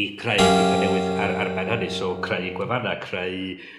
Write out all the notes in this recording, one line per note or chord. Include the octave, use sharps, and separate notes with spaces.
F#2 C#4 G4 F5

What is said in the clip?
creu pethau newydd ar, ar ben hynny. So creu gwefannau, creu